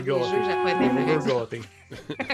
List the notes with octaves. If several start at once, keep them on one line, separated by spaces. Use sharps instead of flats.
F#4 G#5
B3 C4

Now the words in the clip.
des gâté. jeux japonais. Par exemple.